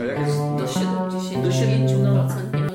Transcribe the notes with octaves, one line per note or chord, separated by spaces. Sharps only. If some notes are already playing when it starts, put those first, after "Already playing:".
D3
F#3
C3
D3